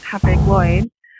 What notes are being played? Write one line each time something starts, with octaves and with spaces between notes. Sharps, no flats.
G#1 C#2